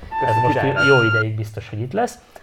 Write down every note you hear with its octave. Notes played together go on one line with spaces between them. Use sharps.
A5
F6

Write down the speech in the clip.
Köszönjük Ez most jó ideig biztos, hogy itt lesz.